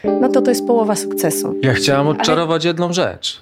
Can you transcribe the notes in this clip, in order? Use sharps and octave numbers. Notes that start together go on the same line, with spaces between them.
G#3 D4 G4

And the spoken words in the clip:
no to to jest połowa sukcesu. Ja chciałam odczarować ale, jedną rzecz.